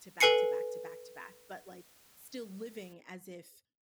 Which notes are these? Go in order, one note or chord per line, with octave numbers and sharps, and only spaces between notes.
A4 B4 G#5 C7 C#7